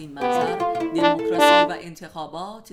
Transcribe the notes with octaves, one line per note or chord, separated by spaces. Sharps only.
B3 G4
F4
A4
G4
F4
F4
E4
D4 E4
A4
F4
D4 G4
F4
E4